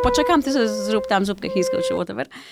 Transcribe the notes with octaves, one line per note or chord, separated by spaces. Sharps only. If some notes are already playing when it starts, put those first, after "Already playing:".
Already playing: B4
C5
C5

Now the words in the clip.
poczekam, ty sobie zrób tam zupkę chińską czy whatever.